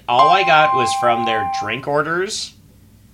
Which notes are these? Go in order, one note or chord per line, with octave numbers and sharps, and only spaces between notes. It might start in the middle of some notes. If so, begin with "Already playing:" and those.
G5 C6